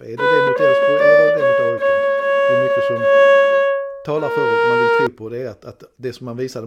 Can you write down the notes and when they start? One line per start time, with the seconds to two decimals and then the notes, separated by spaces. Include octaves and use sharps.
0.19 B4
0.59 C#5
1.00 D5
1.40 C#5
1.80 C#5
2.21 C#5
3.01 C#5
4.23 A#4